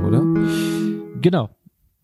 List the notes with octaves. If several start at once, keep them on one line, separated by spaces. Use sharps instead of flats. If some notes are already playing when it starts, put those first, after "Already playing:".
Already playing: E3
G#3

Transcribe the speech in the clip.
oder? Genau.